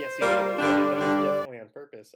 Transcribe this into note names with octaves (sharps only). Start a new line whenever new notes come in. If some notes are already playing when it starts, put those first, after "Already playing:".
Already playing: C5
G3 A#3 F4 A#4 D5
G2 D3 G3 D4 D5
G2 D3 G3 D4 D5